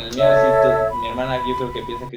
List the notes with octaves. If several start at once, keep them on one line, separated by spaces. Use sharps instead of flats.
A4 C#5 E5 E6
B5